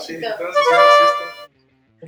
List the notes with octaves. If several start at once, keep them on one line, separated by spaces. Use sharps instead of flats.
D5
C#6
B4
F5
D5